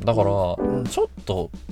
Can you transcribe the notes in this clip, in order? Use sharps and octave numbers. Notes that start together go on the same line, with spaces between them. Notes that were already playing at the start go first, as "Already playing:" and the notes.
E3
G#3 B3 D4 G4